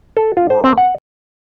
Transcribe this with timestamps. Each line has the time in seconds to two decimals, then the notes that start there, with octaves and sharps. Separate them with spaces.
0.17 A4
0.37 F4
0.50 C5
0.64 C4
0.78 F#5